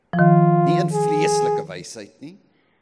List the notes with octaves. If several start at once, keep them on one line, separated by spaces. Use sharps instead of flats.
F3
D#3 F4
G#4